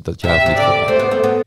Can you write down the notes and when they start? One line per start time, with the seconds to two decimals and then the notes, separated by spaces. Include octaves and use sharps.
0.24 C3 E5
0.46 C3
0.56 D3 D5
0.88 A3 C5
0.99 B3
1.11 A3
1.24 B3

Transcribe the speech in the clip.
dat jaar vliegt voorbij.